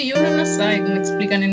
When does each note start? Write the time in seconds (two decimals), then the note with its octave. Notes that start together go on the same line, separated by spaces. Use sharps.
0.15 F3 D#4 G4 A#4 D5